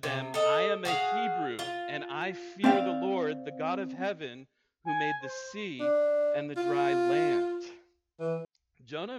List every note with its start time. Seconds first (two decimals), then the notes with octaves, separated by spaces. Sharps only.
0.03 C3
0.34 A4 D#5
0.85 F#4 G#4 F5
1.59 F4
2.64 C4 D5 F5
4.87 G#5
5.23 C5
5.80 D4
6.57 F4
8.20 E3